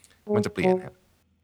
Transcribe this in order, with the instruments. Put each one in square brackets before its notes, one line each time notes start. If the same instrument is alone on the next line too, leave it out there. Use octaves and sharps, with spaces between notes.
[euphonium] G#3
F#3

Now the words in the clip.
มันจะเปลี่ยนครับ